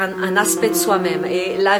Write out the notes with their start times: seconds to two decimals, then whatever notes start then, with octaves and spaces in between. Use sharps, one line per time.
0.12 F#3
0.42 E3
0.57 F3
0.67 E3
0.72 F3
0.87 F#3